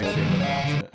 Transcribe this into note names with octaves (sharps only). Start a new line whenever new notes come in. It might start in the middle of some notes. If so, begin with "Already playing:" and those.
G#4 D#5
D#2
F#3 G#4
C#5 F5
D3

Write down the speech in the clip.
feel impact. about it,